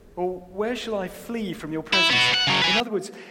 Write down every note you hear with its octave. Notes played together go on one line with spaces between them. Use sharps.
E4
B3 F#4
F#5
C#3 F#3
B4 G#5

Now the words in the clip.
Or where shall I flee from your presence? In other words,